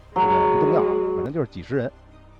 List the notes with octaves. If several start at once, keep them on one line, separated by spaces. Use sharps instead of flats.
F#3 G#3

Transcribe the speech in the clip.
这个不重要啊，反正就是几十人。